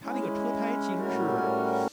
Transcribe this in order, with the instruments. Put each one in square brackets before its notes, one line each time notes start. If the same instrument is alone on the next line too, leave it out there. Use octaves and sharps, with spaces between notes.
[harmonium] G#3 C#4 E4
A2 G3 C#4 F#4 A#4